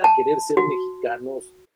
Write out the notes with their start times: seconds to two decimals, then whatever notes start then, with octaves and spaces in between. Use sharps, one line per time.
0.04 A5
0.57 F#4